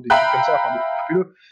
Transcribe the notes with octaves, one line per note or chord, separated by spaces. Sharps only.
E5 F5 G5 A#5 B5 F#6